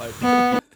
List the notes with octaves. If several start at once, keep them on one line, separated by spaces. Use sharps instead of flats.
B3